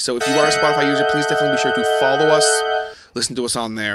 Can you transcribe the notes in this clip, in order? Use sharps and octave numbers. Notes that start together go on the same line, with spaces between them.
A4 D#5 E5 F#5 F#6 G6